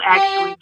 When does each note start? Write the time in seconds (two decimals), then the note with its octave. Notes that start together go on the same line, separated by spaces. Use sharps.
0.11 G4